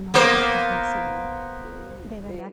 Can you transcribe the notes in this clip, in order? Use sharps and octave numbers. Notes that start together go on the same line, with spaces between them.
A#3 B3 C5